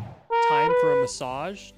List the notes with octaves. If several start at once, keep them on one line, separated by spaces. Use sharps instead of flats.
A#4
B4